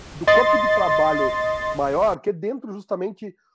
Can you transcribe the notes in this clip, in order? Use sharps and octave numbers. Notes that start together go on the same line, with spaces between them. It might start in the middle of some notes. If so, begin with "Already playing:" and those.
D#5 C6 A6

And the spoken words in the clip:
do corpo de trabalho maior, que é dentro justamente